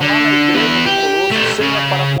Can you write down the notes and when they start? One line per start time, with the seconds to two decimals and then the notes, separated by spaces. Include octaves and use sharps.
0.01 D3
0.55 B3 E4
0.86 G4
1.32 A3 G4
1.61 C#3